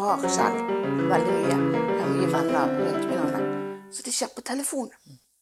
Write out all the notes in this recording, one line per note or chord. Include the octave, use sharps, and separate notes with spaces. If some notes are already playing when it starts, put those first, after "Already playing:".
C#4
F#3
A#3
A#3
G3
C#3
E3
A#3
G3
C#3
E3
A#3
G3
C#3
E3
E4
C4
D3
G3
E4
C4
D3
G3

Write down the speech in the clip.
har skjedd, veldig mye. Jeg har mye venner rundt om i landet. Så det skjer på telefon.